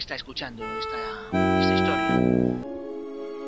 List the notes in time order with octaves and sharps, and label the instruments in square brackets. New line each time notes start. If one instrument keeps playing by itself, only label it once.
[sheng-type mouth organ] A4
[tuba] F#2 [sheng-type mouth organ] E4 G5
[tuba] B1